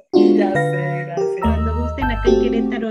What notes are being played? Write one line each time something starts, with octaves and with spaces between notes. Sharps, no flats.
G#3 B3 D4 F4 F#4
D3 B4 F5 A#6
G4 A#4
D#2 A3 D#5 A#5 E6
G1 A5 E6 G6
A3 C4 F#4 G4